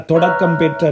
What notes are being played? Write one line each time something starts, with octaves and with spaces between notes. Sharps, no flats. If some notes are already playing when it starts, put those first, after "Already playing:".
B4 C#5 E5 A#5 F6 F#6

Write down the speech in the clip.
தொடக்கம் பெற்ற